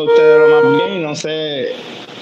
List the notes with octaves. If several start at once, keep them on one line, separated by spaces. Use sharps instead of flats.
A#4